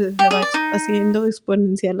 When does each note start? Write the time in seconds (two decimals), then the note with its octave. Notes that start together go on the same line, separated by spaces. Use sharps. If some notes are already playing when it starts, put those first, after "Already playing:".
0.19 G4
0.31 G#4
0.42 D5
0.54 D#4